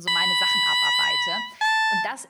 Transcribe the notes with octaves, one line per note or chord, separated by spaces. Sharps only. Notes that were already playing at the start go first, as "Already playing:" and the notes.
B5
A5